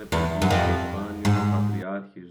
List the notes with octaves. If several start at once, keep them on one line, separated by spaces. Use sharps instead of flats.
E2
F#2
F2
G#2